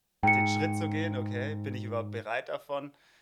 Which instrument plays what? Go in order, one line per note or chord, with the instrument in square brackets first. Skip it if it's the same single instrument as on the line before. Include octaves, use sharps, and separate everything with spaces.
[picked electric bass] G#2 [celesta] G5 C#7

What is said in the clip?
den Schritt zu gehen, okay, bin ich überhaupt bereit davon,